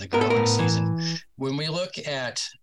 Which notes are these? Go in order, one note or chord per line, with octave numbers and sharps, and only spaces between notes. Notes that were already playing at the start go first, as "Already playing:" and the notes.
B3 A#4
A4
A#4
A2
E3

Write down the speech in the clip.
the growing season. When we look at